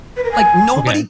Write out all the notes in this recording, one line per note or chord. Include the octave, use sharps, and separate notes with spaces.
B4
A#4
G#5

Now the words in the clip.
Like nobody Okay.